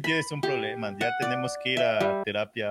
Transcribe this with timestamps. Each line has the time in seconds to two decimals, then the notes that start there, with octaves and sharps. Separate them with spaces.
0.04 B5
0.43 G4
1.01 F#5
1.22 D5
1.77 E5
2.00 G3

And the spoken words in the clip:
tienes un problema, ya tenemos que ir a terapia